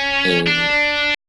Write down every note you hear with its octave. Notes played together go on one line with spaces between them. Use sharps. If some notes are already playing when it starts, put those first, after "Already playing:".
Already playing: C#4
D4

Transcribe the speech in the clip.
eh,